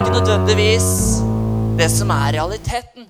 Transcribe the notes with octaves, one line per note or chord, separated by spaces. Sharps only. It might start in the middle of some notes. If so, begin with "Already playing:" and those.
F#2
A1